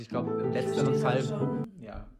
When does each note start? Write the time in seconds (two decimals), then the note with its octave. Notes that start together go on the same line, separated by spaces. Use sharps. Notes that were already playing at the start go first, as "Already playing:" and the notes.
0.11 A2 E3 B3
0.27 A4
0.43 G4
0.66 G4
0.76 D3 A3 A4
1.40 D3 G3 B3 B4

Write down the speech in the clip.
Ich glaube, im ich letzteren Fall. Halt schon, ja.